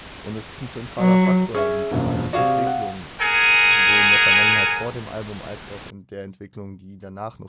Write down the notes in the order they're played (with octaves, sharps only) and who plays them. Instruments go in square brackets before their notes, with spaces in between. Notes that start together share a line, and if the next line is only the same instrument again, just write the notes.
[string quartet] F#3
[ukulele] C#4 E5 [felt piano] G#4
[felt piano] E1 A#1 F#2
[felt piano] C3 D5 [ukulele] F#4 G#4 F5
[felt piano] F#5
[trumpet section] G#4 A#4 F#5 G#5